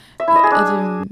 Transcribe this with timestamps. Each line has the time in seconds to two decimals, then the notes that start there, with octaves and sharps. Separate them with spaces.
0.20 E5
0.28 E4
0.36 D#5
0.44 G#4
0.51 D4